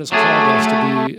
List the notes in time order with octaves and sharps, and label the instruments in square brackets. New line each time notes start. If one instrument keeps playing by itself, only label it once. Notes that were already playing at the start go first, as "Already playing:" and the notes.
[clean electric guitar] F#3 D4 G#4 [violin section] A3